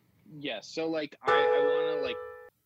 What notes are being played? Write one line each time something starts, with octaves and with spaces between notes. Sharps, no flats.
A4 B4 G#5 D6 E6 A6